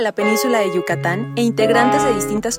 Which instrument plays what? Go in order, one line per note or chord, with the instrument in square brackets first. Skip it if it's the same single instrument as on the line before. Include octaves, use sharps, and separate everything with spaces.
[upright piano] G#4 C#5 C7
[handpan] C#3
[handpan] C#4 D#4 C5 [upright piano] E5
[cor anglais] G#3 [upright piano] G#4
[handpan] D#5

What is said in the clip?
la península de Yucatán e integrantes de distintas